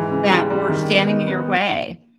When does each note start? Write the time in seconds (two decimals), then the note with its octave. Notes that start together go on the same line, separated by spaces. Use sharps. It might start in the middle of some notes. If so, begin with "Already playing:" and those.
Already playing: G#2 E3
0.11 C#3
0.31 G3
0.50 G3
0.69 D#3
0.89 B3
1.08 D#4
1.28 B3